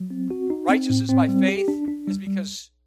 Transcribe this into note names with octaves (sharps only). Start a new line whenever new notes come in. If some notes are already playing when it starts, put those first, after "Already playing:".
Already playing: F#3
C4
F#4
D#4
C4
A2
C4
G3
G4
D4
D4
G3
G3